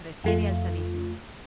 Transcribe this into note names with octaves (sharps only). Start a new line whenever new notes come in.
F2 A3 F4